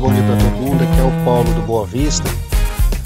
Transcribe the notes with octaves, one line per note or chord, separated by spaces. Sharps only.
G#2
E3